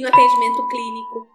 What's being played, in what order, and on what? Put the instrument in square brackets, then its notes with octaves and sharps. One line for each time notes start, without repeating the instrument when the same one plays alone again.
[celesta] B5